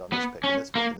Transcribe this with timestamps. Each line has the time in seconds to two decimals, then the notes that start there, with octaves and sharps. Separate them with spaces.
0.13 B3
0.44 C#4
0.75 A#3